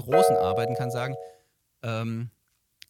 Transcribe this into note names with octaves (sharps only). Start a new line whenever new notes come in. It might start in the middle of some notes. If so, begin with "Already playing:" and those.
A#4 C#5 E5 F#5